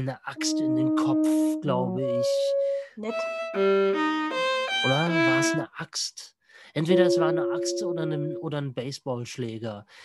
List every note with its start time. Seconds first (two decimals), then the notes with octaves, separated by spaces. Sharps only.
0.37 D#4
1.63 F#3
1.99 C#5
3.10 E5
3.55 G3
3.97 D#4
4.34 C5
4.71 G5
5.10 E4
6.89 F4 C#5